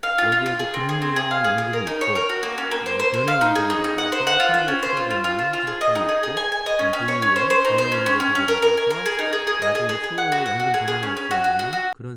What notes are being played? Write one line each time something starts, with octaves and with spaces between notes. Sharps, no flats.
F5
F4
F4
F4
G#4
C4
G#4
C4
G#4
F5
G#4
G#4
A#4
D#4
C#5
A#4
F#4
A#3
C#4
A#3
C5
C5
C5
F5
D#4
G#4
D#4
D#4
F#5
C5
F#5
F4
C5
C#4
C5
F4
F4
F4
C5
F4
G#4
D#5
D#4
G#4
G#4
G#5
G#5
D#5
C#4
C#4
C#5
C#4
C5
C5
D#4
C5
C#4
C#4
C#4
C#4
A#4
A#4
G#5
A#4
G#4
D#4
G#4
G#4
D#5
G#4
G#4
G#4
F#5
F#4
F#5
F#4
G#4
G#4
C#4
C#4
F#4
F#4
F#4
F#4